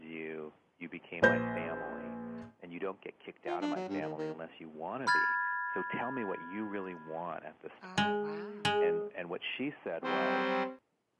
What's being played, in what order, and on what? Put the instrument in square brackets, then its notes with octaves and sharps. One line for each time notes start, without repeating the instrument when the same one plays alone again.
[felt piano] A#1 B4 C5 G6 A#6
[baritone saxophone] F4
D4
F#3
G2
D#3
D#3
[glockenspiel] B5 F6 G#6 A6
[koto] G#3
G#3
[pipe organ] F#3 G3 C5 [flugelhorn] C4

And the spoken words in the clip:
you, you became my family, and you don't get kicked out of my family unless you want to be." So tell me what you really want at this oh, time. Oh, wow. And and what she said was,